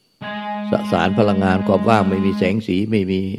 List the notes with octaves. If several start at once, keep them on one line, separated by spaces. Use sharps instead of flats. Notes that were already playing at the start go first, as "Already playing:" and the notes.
G#3 G#5